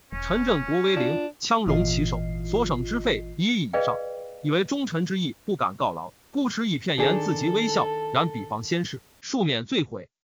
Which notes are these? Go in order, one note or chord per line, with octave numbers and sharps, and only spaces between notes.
E1 C#4
D4 F4
G#1 A#2 E3 F4 D#5 C7
G#4 B4 D5 D#5 F5 G5
D#3 D4 G#4 A4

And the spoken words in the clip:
陈镇国威灵，羌戎其首，所省之费一亿以上，以为忠臣之意，不敢告劳，故持以片言自极微笑。然比方先世，庶免罪悔。